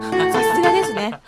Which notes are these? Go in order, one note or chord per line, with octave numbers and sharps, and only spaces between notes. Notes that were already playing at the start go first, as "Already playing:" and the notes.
Already playing: A2 A3
F#4
A4
A4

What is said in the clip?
さすがですね。